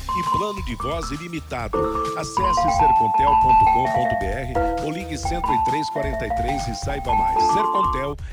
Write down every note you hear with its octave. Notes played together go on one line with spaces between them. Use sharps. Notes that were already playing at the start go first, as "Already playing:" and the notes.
C6
C6
B5
D6
E6
E4 A4 C5 D6
E6
D6
B5
C6
F5
G5
A5
A5
B5
A5
A5
G5
E5
F5
E5
E4 B4 F5
G5
B5
A5
E5
E5
F5
G5
G5
A5
G5
D4 F4 A4 A5
D6
C6
C6
D6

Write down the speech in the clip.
e plano de voz ilimitado limitado. Acesse sercontel.com.br ou ligue 10343 e saiba mais. Sercontel